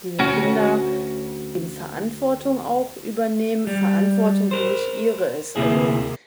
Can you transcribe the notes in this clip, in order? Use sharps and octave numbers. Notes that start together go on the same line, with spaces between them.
D2 C#4 F#4
G3
A#4 C5
D2 C3 A#3 E4 G#4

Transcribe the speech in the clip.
diese Kinder eben Verantwortung auch übernehmen, Verantwortung, die nicht ihre ist. Also